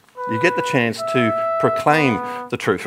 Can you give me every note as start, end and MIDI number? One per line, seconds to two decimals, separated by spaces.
0.18 0.84 71
0.99 1.81 76
1.89 2.46 59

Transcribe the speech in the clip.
you get the chance to proclaim the truth.